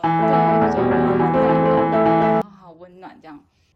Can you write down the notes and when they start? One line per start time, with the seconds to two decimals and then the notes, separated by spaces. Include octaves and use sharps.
0.04 E3
0.19 A3 E4
0.33 E3
0.47 A3 E4
0.61 E2
0.76 B2 G3
0.91 E2
1.04 B2 G3
1.20 E3
1.34 A3 C4
1.49 E3
1.63 A3 C4
1.77 E3
1.92 A3 E4
2.06 E3
2.20 A3 E4